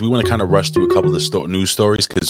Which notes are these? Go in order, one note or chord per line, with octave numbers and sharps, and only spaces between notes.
F#2 F#4
D#3
F#2 F4
F#4
D#3 F#4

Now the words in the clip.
we want to kind of rush through a couple of the sto- news stories because